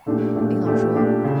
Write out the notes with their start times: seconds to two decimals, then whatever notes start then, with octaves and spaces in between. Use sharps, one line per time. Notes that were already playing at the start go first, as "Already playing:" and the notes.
0.06 A#2 A3 D4 G4
0.36 A#2 A3 D4 G4
0.65 A#2 A3 D4 G4
0.95 A#2 A3 D4 G4
1.24 C#3